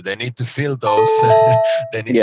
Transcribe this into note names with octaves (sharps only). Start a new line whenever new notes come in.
A5
A4
A4
A5
E5